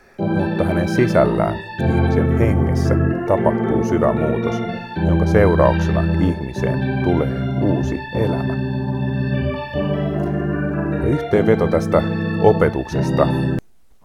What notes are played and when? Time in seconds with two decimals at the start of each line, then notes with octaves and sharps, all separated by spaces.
0.19 A2 E3 G3 G5
0.39 A5
0.59 G5
0.78 G5
0.98 A5
1.26 A#5
1.41 A#5
1.51 A5
1.78 E2 C3 F3 A3 G5
2.05 A4
2.31 G4
2.58 G4
2.85 E4
3.11 F4
3.27 A4
3.38 A#2 F3 A3 G4
3.64 A4
3.90 A4
4.17 A#4
4.43 F5
4.69 A5
4.96 E2 E3 G3 G5
5.65 A#5
5.76 A5
6.55 D2 C3 G3 A5
6.81 G5
7.09 F5
7.35 F5
7.62 A5
7.87 A5
8.14 D2 C3 G3
8.95 A5
9.13 A5
9.34 D5
9.54 A5
9.74 D2 D3 G3 D5
9.93 E5
10.13 F4
10.34 F4
10.53 D4
10.69 D4
10.73 E4
10.92 A#4
11.13 F5
11.32 G2 E3 A3 G5
11.52 G5
11.92 A5
12.12 A5
12.85 A5
12.91 D2 C3 E3 G3 A#5
13.19 A5